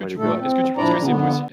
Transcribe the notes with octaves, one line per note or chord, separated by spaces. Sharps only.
A#2 A3 A4
C4
A#2 F3 D4 E4 D5 A#5
D3 B3